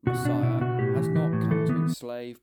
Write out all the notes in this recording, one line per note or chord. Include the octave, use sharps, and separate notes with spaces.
B2 F#4
B2 D4
B2 E4
B2 F#4
A2 G4
E3
E3
A2
E3 A4
E3 B3